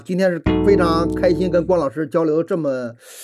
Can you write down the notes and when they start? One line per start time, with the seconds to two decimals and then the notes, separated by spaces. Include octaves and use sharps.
0.46 B1 G#2 B2 D#4 F#4 A4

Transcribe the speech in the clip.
今天是非常开心跟关老师交流这么